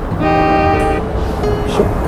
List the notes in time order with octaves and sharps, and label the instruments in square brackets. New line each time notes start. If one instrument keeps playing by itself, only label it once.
[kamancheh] D#4 G4